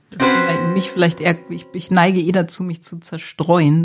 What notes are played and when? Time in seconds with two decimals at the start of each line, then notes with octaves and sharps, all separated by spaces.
0.20 C4 C#4 F#4 B4 C5